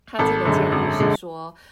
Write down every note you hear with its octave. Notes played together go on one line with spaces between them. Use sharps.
G#1 A4
F#2 D3 G#3
G#1
D3 G#3